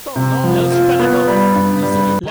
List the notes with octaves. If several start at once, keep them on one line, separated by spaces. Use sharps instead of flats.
C3
F3
F4
B3
G3
G2
G3